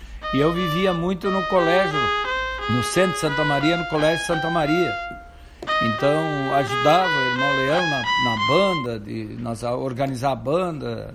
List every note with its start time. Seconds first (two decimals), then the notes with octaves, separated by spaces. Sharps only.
0.22 D#5
0.56 D5
1.24 D#5
1.58 G4
1.93 G#4
2.26 C5
2.60 G#4
2.94 G#4
3.28 B4
3.62 F5
3.96 G#5
4.30 G5
4.64 F5
5.67 D#5
6.01 G4
6.69 G#4
7.03 B4
7.37 C5
7.71 G#5
8.05 B5
8.38 C6